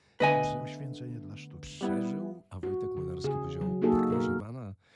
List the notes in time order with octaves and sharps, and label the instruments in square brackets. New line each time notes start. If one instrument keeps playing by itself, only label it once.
[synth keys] D3 A3 B3 [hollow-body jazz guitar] B4 D#5 G#5
[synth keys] G3 B3 E4
[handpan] F#4
C#3
C#3 G#4
F#3
A#3 D#4 F#4 G#4 A4
B2 A#4